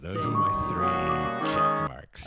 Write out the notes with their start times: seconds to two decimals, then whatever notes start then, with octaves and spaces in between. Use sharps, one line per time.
0.15 F#2 D#3 G3 D#6
0.26 D6
0.35 C#6
0.45 D6
0.77 B2 G3 A#3 C#4 F#4 D#6
1.09 D6
1.25 D6
1.40 D#3 G#3 C#4 D6
1.56 D#6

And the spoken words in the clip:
Those Thank were my you. three check marks.